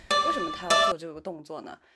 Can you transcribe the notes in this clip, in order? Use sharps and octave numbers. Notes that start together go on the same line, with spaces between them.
D5
D5 E5